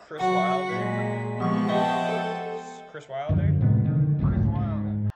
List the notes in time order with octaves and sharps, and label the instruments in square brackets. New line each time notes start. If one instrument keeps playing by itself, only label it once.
[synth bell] F#3 F#5 [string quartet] F#4
[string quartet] A#2 G#3 [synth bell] B6
[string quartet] C3 F3 [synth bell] G#3 B3 C#6
[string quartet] C5 G5 A5 [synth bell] D#5 E5 F#5
[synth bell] A4
[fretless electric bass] F#2 D3 F3
A2 C3 G#3 B3
D3 D#3
G#1 C#2 F#2 A2
G#2